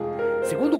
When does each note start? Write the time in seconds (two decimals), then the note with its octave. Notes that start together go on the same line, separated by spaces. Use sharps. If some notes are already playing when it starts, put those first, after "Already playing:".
Already playing: F2 C3 G#3 F4 G#4
0.19 A#4
0.42 C5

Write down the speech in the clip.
Segundo